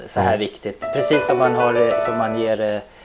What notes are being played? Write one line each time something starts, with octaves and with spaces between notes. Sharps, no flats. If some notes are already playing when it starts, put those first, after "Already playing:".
E5
D5
B4
F#4
A4
B4
D5
E5
E5